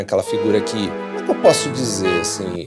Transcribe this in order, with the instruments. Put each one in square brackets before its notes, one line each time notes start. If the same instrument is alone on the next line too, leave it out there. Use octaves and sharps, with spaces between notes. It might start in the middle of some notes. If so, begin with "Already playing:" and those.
[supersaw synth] G3 B3 E4 G#4 B4 [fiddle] A#4
[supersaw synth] G#2 E3 A3 [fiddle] A4
[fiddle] G#4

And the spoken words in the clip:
Aquela figura que. Como é que eu posso dizer assim?